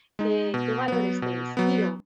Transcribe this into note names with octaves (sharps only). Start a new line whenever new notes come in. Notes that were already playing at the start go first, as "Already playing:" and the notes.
G#3 D#4
B2
F#3 B3
B2
F#3 B3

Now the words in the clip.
¿Qué, valores te inspiro?